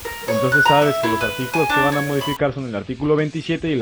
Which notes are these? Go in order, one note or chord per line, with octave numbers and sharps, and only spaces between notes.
A#4
C#5
F#6
A#5
E5
E4
B4
G#5
D4
C#5
B5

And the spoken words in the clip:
entonces sabes que los artículos que van a modificar son el artículo 27 y el